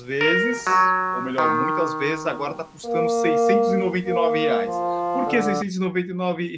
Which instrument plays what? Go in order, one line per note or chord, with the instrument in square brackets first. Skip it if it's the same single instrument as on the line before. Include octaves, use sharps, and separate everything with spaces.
[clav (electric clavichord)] A#4
F#3
D#3
[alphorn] A#3
A#3
F3
D3